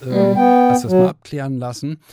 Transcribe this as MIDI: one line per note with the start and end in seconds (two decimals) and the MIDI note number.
0.12 0.32 55
0.36 0.76 59
0.36 0.76 79
0.88 1.05 54